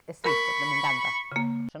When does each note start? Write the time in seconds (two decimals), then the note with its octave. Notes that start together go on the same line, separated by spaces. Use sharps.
0.24 A#4 B5 C#6
1.32 C#3 A#3